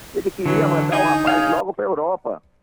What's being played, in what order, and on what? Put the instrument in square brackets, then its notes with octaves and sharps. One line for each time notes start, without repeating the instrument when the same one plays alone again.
[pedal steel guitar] D3 [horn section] E3 F#3
[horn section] D#4 [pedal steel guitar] G#4 G#5
[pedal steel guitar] G#4 C#5 F5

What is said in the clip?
Ele queria mandar o rapaz logo para a Europa,